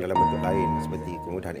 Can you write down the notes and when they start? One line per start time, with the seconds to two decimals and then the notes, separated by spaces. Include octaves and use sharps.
0.15 D#2 A#5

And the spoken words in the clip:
dalam bentuk lain seperti kemudahan